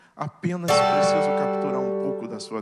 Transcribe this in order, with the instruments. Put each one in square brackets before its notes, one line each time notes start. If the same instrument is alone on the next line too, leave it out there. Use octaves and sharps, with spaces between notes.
[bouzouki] G3 F#4 A4